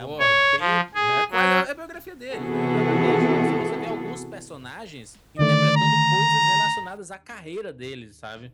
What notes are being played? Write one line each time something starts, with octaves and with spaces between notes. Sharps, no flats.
C#5
F3
G#4
F#3
C3 E3 B3 F#4 G#4 A4
D3 D#3 A3 D5
A#5